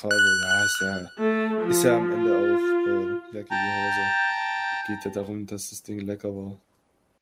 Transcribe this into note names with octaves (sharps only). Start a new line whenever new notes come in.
F#6
A3
F3
F4
G5 A5 A#5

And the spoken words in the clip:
Farbe. Ja, ist ja, ist ja am Ende auch äh, Jacke wie Hose. Geht ja darum, dass das Ding lecker war.